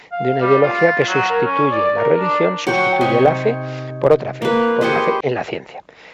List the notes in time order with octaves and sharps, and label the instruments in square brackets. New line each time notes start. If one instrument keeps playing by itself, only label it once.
[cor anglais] F5
G3
F4
F#3
A#4
C#4
D5
A#4
D4
[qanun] F#3 [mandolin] F#5 G5 C#6
[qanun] C3 [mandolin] D#4 C#5
[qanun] A#3 B4
[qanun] G4 G#4 C5 [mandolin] B4 D#5 C#6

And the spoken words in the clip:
de una ideología que sustituye la religión, sustituye la fe por otra fe, por la fe en la ciencia?